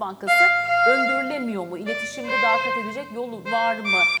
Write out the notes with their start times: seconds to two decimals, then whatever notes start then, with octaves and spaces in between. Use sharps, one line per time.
0.27 F5
0.66 F5
1.87 D5
2.26 C5
3.46 C5
3.86 D6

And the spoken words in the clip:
Bankası öngörülemiyor mu? İletişimde daha kat edecek yol var mı?